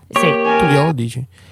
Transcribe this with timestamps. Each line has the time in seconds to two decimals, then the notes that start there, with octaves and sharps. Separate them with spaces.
0.16 A#3 G4 C#5
0.46 A#4 G#5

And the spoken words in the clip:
Sì, tu. Io dici?